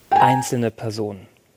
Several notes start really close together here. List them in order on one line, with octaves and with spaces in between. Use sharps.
G5 G#5 A#5